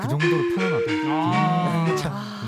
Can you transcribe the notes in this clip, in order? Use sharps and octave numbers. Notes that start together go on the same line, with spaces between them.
F4
A#4
D#4
G#3
F#4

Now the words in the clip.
그 정도로 편안하다. 아. 잉, 참, 잉,